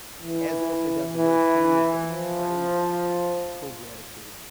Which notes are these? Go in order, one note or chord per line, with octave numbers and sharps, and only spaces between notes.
E3
E3
F3